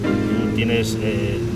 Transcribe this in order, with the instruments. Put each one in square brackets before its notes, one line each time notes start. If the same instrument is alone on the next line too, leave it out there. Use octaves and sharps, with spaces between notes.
[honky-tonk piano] G3 A#3 F4 [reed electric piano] C4 D#4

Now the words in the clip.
tú tienes eh,